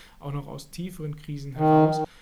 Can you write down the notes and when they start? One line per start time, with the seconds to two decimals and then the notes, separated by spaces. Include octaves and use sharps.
1.57 D#3